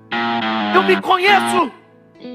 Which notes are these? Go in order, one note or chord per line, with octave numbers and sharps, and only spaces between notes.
A#2
A2
G#2
G2
A#2